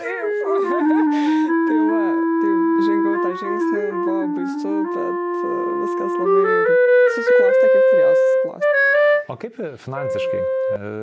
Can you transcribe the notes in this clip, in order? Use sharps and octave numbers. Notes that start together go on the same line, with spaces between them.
A#4
G#4
G4
F4
D4
D#4
D4
D#4
E4
D#4
E4
F4
F#4
F4
E4
G#4
F4
E4
D4
C#4
D4
D#4
F4
G4
A4
B4
B4
A#4
B4
B4
C5
D5
C#5
D5
C5